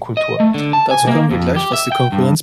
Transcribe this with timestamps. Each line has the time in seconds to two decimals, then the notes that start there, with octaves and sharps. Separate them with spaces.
0.17 D#5
0.40 A3
0.54 D3
0.73 A5
0.91 G#5
1.07 A#3
1.31 F2
1.56 G4
1.73 E5
1.92 G5
2.12 G2